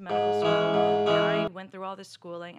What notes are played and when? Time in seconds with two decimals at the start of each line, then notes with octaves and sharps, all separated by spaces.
0.10 G#2
0.42 E3 G#3 C#4
0.74 G#2
1.06 E3 G#3 C#4